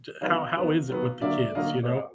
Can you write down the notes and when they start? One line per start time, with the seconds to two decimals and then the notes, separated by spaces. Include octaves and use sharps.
0.21 D#3 F#3 B3 D#5 F5
0.55 D#3 F#3 B3
0.89 D#3 F#3 B3
1.21 D3 F#3 A#3 D4 D5 E5
1.55 D3 F#3 A#3 D4 D#5 F5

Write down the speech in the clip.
how how is it with the kids? You know?